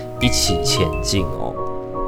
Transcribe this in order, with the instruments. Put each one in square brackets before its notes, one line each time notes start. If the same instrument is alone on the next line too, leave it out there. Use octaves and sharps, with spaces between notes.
[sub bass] C2 [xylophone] F#5 C7 D7
[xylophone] G#4 F5
[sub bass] C3
[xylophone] C6
[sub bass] G1 [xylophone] E7
[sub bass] D#2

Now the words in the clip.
一起前进哦。